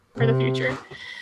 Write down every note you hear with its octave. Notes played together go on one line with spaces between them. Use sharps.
C3